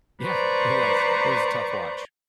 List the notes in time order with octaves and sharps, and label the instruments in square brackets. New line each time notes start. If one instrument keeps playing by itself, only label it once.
[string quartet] B4 C5 D5 A#5 C#6